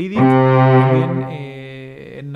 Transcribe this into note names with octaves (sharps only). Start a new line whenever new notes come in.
C3